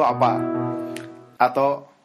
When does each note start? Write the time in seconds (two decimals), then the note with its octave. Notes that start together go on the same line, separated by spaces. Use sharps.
0.09 B2
0.24 E4
0.39 E4
0.54 B2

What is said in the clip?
apa? Atau